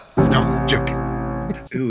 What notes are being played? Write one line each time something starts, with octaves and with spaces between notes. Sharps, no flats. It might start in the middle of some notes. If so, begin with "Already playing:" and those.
A1 C3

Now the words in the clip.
no, I'm joking. Ooh,